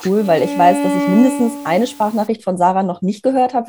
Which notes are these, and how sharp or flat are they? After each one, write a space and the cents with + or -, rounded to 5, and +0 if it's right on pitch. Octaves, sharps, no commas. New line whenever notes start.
D4 -40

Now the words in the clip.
cool, weil ich weiß, dass ich mindestens eine Sprachnachricht von Sarah noch nicht gehört habe,